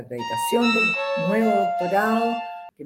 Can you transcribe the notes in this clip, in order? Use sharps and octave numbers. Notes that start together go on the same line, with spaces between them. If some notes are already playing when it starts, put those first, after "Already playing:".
A#5
E6 A#6
C#5 A5
F5
F5 A5